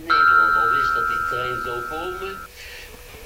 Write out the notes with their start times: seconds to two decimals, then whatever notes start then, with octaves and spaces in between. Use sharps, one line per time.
0.10 E6 F6 G6